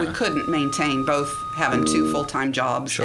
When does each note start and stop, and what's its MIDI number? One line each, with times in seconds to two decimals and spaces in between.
0.23 2.26 87
1.71 2.15 39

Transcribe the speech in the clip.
we couldn't maintain both having two full time jobs Sure.